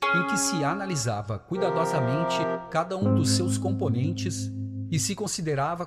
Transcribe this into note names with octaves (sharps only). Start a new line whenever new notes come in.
C#4 G#4
C3 F3 G4 A#4
G#2 C4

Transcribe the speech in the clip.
em que se analisava cuidadosamente cada um dos seus componentes e se considerava